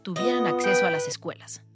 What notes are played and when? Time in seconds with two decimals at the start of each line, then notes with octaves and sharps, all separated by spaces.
0.16 B3 F4 D#5
0.64 B4 G5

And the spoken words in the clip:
tuvieran acceso a las escuelas.